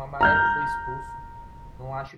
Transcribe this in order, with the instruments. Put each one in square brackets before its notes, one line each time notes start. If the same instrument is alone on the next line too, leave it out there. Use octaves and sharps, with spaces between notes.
[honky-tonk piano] A#5 F6 G6